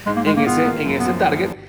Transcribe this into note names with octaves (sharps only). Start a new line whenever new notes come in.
G#2 G#3
A#3
D#3 G#3
A#3
B3 F4
A#3
F#2
B3
F3